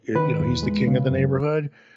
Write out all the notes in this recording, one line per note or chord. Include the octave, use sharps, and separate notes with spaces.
D#3 B4
E2
G#3
C#3
F#2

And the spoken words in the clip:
You know, he's the king of the neighborhood.